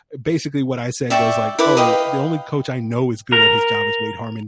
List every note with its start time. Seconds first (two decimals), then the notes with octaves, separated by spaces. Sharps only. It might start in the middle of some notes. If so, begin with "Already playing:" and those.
1.10 D5 E5 G5 C#6
1.59 E4 B4 D6
1.77 B4 D#5 F5 G5
3.32 A#4